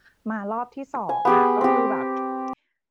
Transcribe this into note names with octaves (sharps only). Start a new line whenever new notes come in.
G#5
B3 G4 G#4
C4 G4